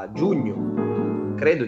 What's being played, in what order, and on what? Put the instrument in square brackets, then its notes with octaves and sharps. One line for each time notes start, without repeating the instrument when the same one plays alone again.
[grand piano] D3 F3 G#3 B3
A2
F#3 A3 D4
A2 G#4 A#4
F#3 A3 D4
G#2